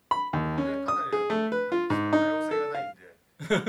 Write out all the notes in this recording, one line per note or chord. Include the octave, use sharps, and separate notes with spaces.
B5
D#2
C#4
D#6
G#4
A3
B4
F4
G#2
D#4
A4
F5